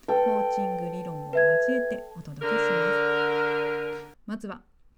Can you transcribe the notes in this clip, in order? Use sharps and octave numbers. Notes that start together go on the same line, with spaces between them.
A4 B4 G5
B4 E5 G#6
D3 A#4